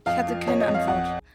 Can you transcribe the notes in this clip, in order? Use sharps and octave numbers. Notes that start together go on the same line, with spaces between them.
F2 F5
F3
F2 C#5
D#5
F2
F5
F2 F#5